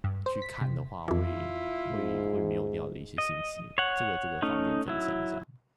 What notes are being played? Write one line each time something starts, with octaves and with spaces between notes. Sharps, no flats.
G2
C5
B6
C3
F2 E3 E4 F4
G#2
D#5
C#5 F#5
A3 C#4 D#4
F#3 E4